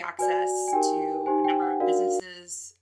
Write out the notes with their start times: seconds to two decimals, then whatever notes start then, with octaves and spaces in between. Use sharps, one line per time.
0.19 F#4 B4 D5 G#5
0.68 G#5
0.72 D#4 G4 A#4 G5
1.26 D#4 G4 C5 G#5
1.45 G5
1.62 F#5
1.80 D4 F#4 A#4 D5 F5